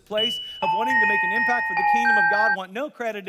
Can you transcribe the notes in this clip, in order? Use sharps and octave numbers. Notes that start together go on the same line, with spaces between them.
F#7
A5
A#6
D#7
A#6
G#5
G6
G6